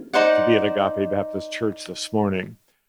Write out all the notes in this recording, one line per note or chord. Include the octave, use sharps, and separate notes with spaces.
D#4 C5 D5 F#5